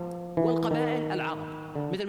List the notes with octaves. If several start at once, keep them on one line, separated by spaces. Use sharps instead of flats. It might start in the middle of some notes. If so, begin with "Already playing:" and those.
Already playing: F3
E3
D#3
D3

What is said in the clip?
والقبائل العرب. مثل